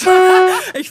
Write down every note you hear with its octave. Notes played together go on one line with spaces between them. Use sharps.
F#4